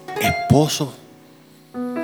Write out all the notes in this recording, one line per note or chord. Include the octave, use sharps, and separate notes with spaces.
F#4
G#4
F5